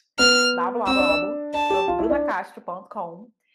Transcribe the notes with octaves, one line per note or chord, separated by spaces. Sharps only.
B3 F6
C4 E6
D4
D4
D4 A5
G4
F4
E4
D4